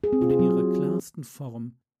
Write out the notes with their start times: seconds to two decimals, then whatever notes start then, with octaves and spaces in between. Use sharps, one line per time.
0.04 G#4
0.13 C4
0.21 F4
0.30 G#4
0.39 F#3